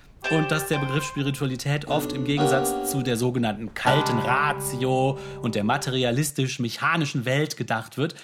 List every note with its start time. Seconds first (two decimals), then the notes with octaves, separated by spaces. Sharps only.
0.24 G4 C5 D5 G5
0.73 C5 G5
1.87 B1 D4
2.37 A#3 B3 C#4 D4 G4 A#4
3.87 C#3 G3 G#3 A5 F6 F#6